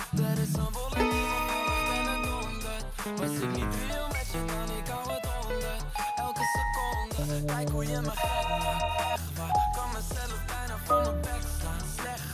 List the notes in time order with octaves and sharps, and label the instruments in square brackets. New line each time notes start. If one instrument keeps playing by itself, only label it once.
[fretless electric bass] D3 D#3 F#3 A#3
[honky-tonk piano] B3 A4 [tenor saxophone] D#4 [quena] A#5 [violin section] D#6
[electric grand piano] G#3
D3
B2
G#2
E5
C#7
E3
E5
B4
[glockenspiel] G#5
A#5 A#6 B6
[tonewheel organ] D3
D#5 F5 A#5
[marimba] F#5 G#5
D2 D5 D#6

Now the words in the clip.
Er is een wolk die me volgt en het dondert. Was ik niet real met je dan, ik hou het onder. Elke seconde, kijk hoe je me gek maakt. Echt waar, kan mezelf bijna voor mijn bek slaan. Slecht